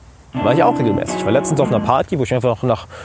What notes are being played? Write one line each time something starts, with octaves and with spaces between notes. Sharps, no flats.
C3 D4 E4
F#3 D#4 E4 G#4
F3 G#3 A#3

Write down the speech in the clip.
Mache ich auch regelmäßig. Ich war letztens auf einer Party, wo ich einfach nach